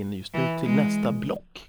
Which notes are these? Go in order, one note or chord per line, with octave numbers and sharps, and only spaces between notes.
E3
G#3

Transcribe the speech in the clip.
inne just nu till nästa block?